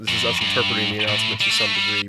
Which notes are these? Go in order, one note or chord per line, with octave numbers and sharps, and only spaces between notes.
F2
G2
A2
G3
A3
A#3
A3
G3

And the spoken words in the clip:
This is us interpreting the announcement to some degree.